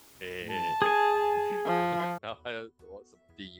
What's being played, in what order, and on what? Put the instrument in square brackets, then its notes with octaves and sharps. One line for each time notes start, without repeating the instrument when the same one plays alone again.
[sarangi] A5
[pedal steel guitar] G#4 G#5
[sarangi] F3